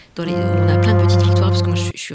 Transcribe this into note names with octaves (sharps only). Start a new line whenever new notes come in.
G2 F3